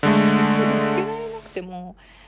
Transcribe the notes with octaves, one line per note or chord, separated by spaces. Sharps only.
D3 G#3 A3